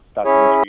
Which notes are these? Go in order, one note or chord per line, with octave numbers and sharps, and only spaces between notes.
C#4 E4 G#4 C#5